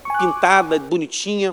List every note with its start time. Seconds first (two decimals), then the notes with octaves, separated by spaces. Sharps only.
0.05 C#6
0.10 G#5
0.14 F#6
0.19 D6